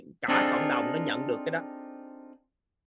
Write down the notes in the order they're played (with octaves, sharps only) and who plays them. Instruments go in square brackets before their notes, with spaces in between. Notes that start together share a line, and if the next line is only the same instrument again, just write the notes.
[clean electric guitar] C4 D4 D#4 F4 G#4 A4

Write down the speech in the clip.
cả cộng đồng nó nhận được cái đó.